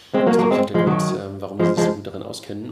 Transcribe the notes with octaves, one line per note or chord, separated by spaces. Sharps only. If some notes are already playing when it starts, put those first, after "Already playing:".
G#3 C4
F#3 A#3
F#3 A#3
G#3 C4
F3 G#3
D#3 F#3
F3 G#3
F3 G#3